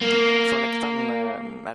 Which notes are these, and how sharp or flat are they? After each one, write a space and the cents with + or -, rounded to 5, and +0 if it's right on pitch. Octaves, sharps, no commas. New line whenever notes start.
A#3 -10